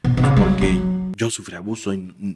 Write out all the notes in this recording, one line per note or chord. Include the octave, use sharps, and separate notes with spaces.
B2
B2
C#3
G#3
F#3
F#3